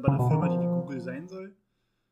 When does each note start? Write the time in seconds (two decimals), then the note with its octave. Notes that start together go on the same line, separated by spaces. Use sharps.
0.07 C#3
0.19 B2
0.31 D#3
0.42 F3